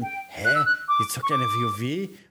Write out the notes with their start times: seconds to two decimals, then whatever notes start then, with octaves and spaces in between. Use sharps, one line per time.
0.02 G5
0.45 F#6
0.55 E6
0.65 F#6
0.88 D6
1.23 C#6
1.31 D6